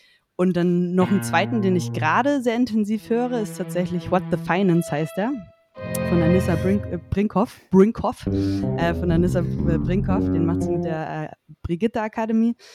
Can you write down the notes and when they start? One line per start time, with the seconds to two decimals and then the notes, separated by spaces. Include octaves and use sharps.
1.01 A#2
2.90 E3
3.69 E3
4.47 E5
5.78 F2 A2 C3 C5 D#5
8.27 G2
8.63 C3
8.81 E2
9.10 F#1
9.28 C2
9.59 D2
9.82 F1
10.10 F#2
10.61 F3